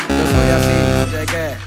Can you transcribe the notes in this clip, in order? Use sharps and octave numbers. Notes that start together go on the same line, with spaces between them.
C#2 C#3
C#3
C2 C3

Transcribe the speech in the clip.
Yo soy así, llegué,